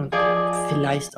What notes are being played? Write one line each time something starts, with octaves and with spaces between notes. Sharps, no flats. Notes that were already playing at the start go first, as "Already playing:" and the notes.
F3 G#4 D5 D#5